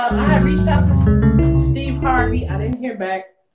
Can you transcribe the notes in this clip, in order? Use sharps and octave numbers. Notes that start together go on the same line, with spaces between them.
C2 G#3
C3 F#3
A1 F#3
G#2
E2
C3
C#2 G#3
C#3 A3
C2 E4
C3
C#2
C#3
G#1 E4
F#2 A4
D#2
C#3